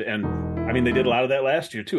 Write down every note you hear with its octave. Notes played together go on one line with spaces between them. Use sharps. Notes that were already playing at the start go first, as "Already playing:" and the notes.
E1 E2 B2 G#3 D#4
E4
D#3 G#3 E4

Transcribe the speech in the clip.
And I mean, they did a lot of that last year too.